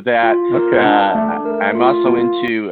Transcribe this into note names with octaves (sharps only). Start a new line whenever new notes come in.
F4
A#4
D4
A3
A#4
F4
A#3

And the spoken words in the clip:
that. Okay. Uh, I, I'm also into